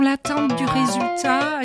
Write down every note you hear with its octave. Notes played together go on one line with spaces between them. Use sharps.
E5
A3
E3
D#3
G3
F4
F4
D#5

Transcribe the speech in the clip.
l'attente du résultat